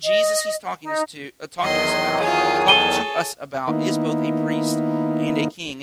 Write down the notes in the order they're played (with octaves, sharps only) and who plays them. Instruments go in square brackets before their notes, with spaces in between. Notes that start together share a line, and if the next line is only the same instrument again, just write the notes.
[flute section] D#5
D#4
[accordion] E2 D#3 F#3 [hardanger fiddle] D#5 C6
[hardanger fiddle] F4 D#6 [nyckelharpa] G#4 C#5
[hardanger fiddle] A4 [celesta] D#7 G7
[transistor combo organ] D#3 A#3 B3 D#4 E4